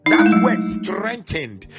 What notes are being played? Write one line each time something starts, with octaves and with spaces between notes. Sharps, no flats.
D#4
E4
G#3
A3
F#3